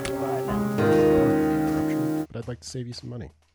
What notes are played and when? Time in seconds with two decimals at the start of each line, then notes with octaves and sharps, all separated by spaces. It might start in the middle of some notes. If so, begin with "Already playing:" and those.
Already playing: C3 C#4
0.16 C3
0.48 G#3
0.78 D#3 F4
1.10 C#4